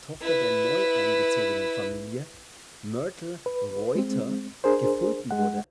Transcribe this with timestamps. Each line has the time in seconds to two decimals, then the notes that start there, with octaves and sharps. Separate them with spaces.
0.22 E4 B4
3.46 B4
3.95 G#3 C4
4.64 D4 G#4 A#4 C5
5.31 G#3 F#5